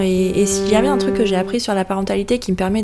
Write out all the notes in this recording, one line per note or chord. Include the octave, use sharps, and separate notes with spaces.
G3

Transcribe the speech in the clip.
Et, s'il y avait un truc que j'ai appris sur la parentalité qui me permet